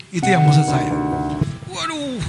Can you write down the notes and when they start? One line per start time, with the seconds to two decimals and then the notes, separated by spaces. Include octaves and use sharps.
0.22 C3 F#5
0.46 D#3
0.68 D2
0.91 D2
1.12 D2